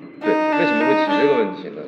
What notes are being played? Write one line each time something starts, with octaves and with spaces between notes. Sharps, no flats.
D#4
D4
D#4
D4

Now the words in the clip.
对为什么会提这个问题呢？